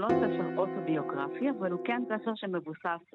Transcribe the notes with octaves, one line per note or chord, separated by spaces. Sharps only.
E3 C4 F4 F#4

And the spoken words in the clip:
לא ספר אוטוביוגרפי, אבל הוא כן ספר שמבוסס